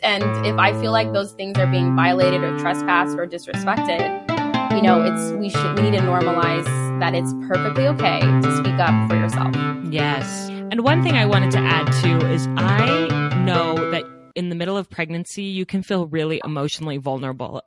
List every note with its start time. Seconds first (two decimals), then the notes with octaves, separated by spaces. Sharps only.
0.21 A2
1.55 C3
2.21 D3
3.54 G3
3.77 D4
3.99 G4
4.29 E4
4.37 D4
4.54 C4
4.70 A3
4.87 E3
5.54 D3
5.77 A2
5.98 C3
6.21 E3
6.42 D3
6.66 C3
7.54 D3
7.76 C3
7.99 D3
8.21 C3
8.43 D3
8.65 C3
8.87 A2
9.10 A2
9.32 C3
9.53 D3
9.98 D3
10.21 G3
10.87 C3
11.09 C3
11.32 C3
11.53 C3
11.70 D3
11.87 C3
12.03 C3
12.20 C3
12.59 A2
12.68 C3
12.79 D3
12.87 E3
13.10 D3
13.31 C3
13.54 E3
13.76 E3